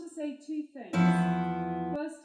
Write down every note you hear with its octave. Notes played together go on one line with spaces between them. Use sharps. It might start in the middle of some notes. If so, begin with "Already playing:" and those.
E2 F3 B3 E4 E5